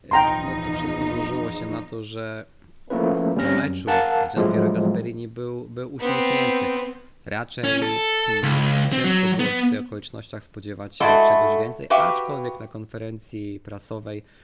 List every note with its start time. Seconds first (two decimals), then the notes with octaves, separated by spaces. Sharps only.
0.11 D1 B1 E2 F3 D#4 G5 A#5 C6
2.90 F3 A3 A#3 C#4 E4 B4
3.36 G1 G3 C4 C#4 F6 A#6
3.60 F#2
3.87 A#4 F5 F#5 G#5 A5
4.37 A2 F3 F#3 G#3 A3
6.00 B3 C4
7.64 C#4
7.82 A4
8.43 C#2
8.93 C4
9.04 F#3
9.39 B3
11.00 G#3 A3 E4 F#4 A4 D#5
11.90 F#4 G4 B4 E5 F5 G5